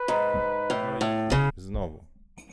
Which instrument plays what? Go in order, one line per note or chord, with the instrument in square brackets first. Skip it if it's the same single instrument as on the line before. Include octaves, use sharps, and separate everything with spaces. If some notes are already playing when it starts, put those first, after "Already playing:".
Already playing: [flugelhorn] B4
[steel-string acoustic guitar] G#2
A2
A2
C#3